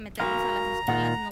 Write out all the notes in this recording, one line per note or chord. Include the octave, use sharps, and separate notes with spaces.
B1 F#4 A#4 F5 A#5
A#2 D#3 F4 F#5